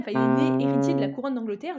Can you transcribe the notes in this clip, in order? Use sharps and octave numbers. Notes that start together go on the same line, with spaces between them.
C3
C#3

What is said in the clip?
Enfin, il est né héritier de la couronne d'Angleterre.